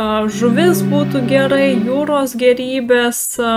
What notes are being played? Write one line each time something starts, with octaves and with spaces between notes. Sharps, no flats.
C#3 G3 F#4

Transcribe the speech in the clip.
žuvis būtų gerai, jūros gerybės,